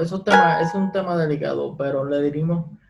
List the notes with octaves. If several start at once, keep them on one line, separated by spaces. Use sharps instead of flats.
A#4 B4 G#5